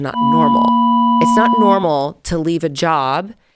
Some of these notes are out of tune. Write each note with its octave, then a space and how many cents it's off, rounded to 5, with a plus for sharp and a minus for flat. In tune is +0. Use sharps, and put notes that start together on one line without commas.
A#3 +0 B5 +0